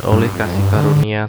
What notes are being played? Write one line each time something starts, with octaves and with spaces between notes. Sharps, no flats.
G2
F2
G2
D3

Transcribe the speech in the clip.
oleh kasih karunia